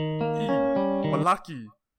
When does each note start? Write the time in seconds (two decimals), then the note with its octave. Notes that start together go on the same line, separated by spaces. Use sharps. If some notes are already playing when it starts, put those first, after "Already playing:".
Already playing: D#3
0.21 A#3
0.49 C#4
0.76 G3
1.04 D#3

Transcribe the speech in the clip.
E. Malaki.